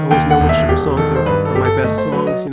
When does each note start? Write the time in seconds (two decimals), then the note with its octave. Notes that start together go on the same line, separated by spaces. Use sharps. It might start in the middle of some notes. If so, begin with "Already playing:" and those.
Already playing: D#3
0.11 D#2 G5
0.30 F#5
0.40 E1
0.49 E5
0.68 E1 G4
0.97 D#3 A4
1.16 C5
1.26 G2 B4
1.45 A4
1.55 G1 G4
1.65 A4
1.84 A3 D#5
1.98 C5
2.12 F#3 B4
2.27 D#5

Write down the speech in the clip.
always know which songs are, are my best songs. You